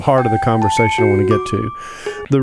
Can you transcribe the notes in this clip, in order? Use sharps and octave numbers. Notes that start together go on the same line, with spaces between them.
G5
A5
C#7
F#4
D6
G#4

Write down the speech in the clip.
heart of the conversation I want to get to. The